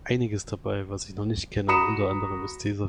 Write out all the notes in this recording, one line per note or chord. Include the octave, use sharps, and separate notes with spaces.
F#4 A#5 B5 D#6 C#7 E7